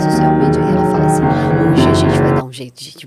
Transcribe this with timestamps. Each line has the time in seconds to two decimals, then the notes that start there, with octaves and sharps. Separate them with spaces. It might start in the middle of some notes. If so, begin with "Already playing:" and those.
Already playing: D#3 F#3
0.12 D#2
0.40 E1
0.68 F#3
0.94 D#3
1.22 F#1
1.50 E3
1.77 F#2
2.05 F#1